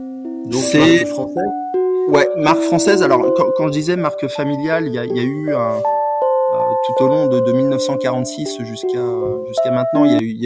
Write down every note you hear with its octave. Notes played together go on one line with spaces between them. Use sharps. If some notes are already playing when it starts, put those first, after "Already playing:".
Already playing: C4
E4
D5
D4
F#5
F#4
D5
E4
F#4
C5
G4
D5
A5
A4
G4
D5
A5
C5
A5
C5
C5
D4
E5
G4
F#4
C5
E5
D4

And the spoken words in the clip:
Donc c'est français Ouais, marque française. Alors quand, quand, je disais marque familiale, il y a, y a eu un, euh, tout au long de, de 1946 jusqu'à jusqu'à maintenant, il y, a eu, y